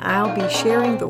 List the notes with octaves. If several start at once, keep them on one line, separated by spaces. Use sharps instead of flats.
E4 F#4
D#4 F4
D4 E4
C#4 D#4
B3 C#4
C#4
C4